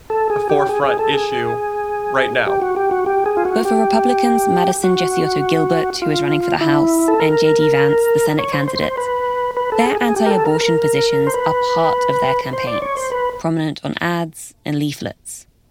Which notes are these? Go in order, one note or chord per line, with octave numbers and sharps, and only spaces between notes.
A4
G#4
G4
G#4
G#4
A4
G#4
G4
F#4
G4
F#4
G4
G#4
F4
F#4
G4
F#4
F4
E4
A4
A#4
C#5
C5
C5
C5
B4
B4
A4
G#4
G#4
G4
A#4
A4
A#4
A#4
C5
B4
C5
D5
C#5
C5
B4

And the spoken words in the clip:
a forefront issue right now. But for Republicans, Madison Gesiotto Gilbert, who is running for the House, and J.D. Vance, the Senate candidate, their anti abortion positions are part of their campaigns, prominent on ads and leaflets.